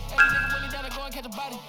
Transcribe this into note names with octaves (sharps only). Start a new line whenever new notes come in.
F6 G6 G#6 E7